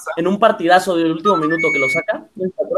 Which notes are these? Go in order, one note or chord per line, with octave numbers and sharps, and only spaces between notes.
D#6
E6
D6
A6
C#7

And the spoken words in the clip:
En un partidazo del último minuto que lo saca.